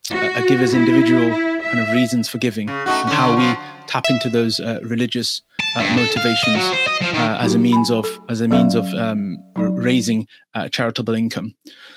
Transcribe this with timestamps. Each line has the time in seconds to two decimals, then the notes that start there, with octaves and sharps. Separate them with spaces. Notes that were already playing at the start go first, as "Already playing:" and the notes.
0.12 F#4
0.73 E4
1.31 E4
1.62 E5
2.67 C#3
2.86 A3 D#4 F#4
3.07 D3 C#4
3.37 F3 F#3
4.04 E5
5.60 A5
5.80 G2
5.98 A4
6.17 F5
6.44 D#5
6.56 F#3
6.73 C5
6.88 D#5
7.02 F3
7.14 D#3
7.42 F#3 A3 D#4 F#4 G4
7.73 G#5 B5
8.04 A4
8.51 F#3 C#4 A4 D5 E5 F5
9.56 F#3 D#4 D5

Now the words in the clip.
a giver's individual kind of reasons for giving and how we tap into those uh, religious uh, motivations uh, as a means of as a means of um, raising uh, charitable income.